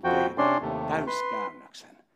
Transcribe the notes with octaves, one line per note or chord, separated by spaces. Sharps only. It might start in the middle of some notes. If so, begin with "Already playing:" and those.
F2 F3 F#4 G5
C3 C#4 D4 D5 C6
D#2 C3 A3
B4 C6